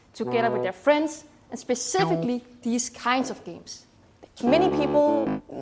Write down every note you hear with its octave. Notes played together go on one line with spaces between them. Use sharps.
B2
E3
D2
D2
A2
G#1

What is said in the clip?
together with their friends, and specifically these kinds of games. Many people,